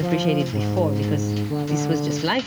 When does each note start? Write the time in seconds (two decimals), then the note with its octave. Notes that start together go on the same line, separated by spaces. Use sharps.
0.02 F3
0.53 G#2
1.50 D3
1.69 D3